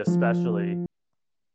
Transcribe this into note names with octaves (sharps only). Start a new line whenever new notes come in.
F3